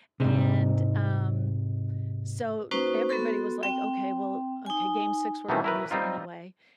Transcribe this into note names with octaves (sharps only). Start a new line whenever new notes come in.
G#2 C3
A#3 C#4 D#4 F#4 B4 C5
B3 F#4 A4 C6
C4 G5
D#4 G#5
B2 D#3 E3 A3 C4 C#4
E4 A#4 B4
G3 C4 D#4 F4